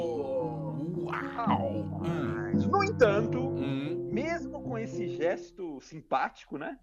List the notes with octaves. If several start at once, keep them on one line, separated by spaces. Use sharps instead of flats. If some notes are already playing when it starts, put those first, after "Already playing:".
Already playing: F2 A#3
C#4
D#3
A#3
F2
C#4
G2
D#3
G1
A#3
G2
D#3
G1
A#3
C3
F3
C2
C4
C3
F3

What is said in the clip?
Uau! Mas, no entanto, Hum. mesmo com esse gesto simpático, né?